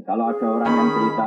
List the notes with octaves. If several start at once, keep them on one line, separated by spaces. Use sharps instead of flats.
G#4
D#3 C#4 B5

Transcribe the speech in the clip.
Kalau ada orang yang cerita